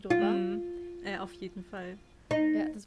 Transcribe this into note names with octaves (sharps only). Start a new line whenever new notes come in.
F4
D#4